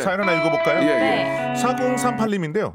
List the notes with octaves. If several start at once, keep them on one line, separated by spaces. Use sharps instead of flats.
E4
E4
C#3
B3
C#3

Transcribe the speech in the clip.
사연 하나 읽어볼까요? 예, 예. 네. 4038님인데요.